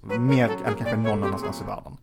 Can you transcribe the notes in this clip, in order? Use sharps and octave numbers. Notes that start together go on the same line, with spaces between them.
F#3 B4
C#4 A#4
F#3 A4
A#3 G#4
A#2 D5
A3 C#5
C4 G4
F#3 G#4